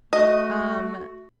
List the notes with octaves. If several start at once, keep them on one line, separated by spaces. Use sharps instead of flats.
A3 F#4 D#5